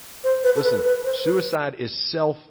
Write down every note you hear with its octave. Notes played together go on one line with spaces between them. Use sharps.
C5
B4
A4
B4
B4
C5
B4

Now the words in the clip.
Listen, suicide is self